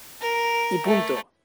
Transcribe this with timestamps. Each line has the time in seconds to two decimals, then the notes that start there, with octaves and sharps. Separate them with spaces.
0.21 A#4
0.86 A3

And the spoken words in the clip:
y punto.